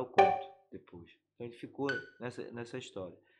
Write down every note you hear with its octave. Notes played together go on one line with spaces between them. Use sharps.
G4 C#5 D5 F#5 G5
F#6